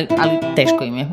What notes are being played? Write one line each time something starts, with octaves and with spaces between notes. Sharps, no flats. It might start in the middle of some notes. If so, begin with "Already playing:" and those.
F2 E4
F4
E4
C3 E3 E4
E4